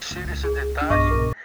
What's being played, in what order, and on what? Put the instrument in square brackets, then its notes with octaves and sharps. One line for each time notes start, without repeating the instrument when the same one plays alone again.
[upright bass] C#2
C#2
[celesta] G#4
D4 F6
[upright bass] B1 [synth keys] G2 D#5 D#7 [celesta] C#6 D6 A#6
[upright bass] B2 E3 [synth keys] A#4